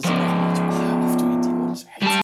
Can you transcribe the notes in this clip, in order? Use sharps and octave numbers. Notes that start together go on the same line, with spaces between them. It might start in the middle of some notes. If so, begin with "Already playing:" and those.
F3 B3
G3 A5